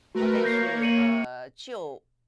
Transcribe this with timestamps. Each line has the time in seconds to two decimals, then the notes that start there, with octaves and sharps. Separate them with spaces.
0.15 A3 F#4 A#4 B4
0.44 A#3 C#5 G6 A#6 C7
0.82 C#7 D#7 F#7